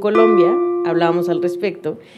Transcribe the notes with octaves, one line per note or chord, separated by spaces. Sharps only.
F4 D6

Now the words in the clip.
Colombia, hablábamos al respecto.